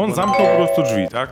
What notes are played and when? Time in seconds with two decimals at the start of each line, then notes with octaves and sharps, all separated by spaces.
0.23 C6
0.28 G5
0.34 C#5
0.39 E5
0.44 B4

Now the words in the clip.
On zamknął po pewno- prostu drzwi, tak?